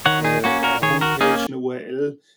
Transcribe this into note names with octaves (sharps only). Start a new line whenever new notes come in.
D#3 C#5 F#5
D#4 G#4
A#3 C#4 F#4
F#4 A#4
D#3 G#4 C#5
F#4 A#4
A#3 C#4 D#4 G#4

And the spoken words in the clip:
Homepage, eine URL